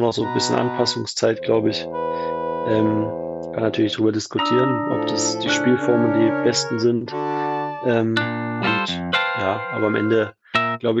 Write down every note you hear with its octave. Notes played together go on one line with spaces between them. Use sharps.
B2 B4 A#5
E2 C5
B4
D4 A#5 D#6 E6
A2 F3 A4
C#3 C#4 D4 F#6
D4 A#4 C#5
D3 F#4 D5 A5
A#2 D4
G3 F4 F#4 A4 C5
F2
B4 C5 F5 G5 A5
A#2 A#4 E5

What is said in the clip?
noch so ein bisschen Anpassungszeit, glaube ich. Ähm, kann natürlich darüber diskutieren, ob das die Spielformen die besten sind. Ähm, und ja, aber am Ende, glaube